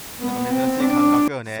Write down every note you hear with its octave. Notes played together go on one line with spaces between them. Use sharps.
B3
C4
D4